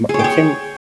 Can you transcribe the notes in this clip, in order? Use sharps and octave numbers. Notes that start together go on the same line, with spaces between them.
G#4
C#5
G5
C#5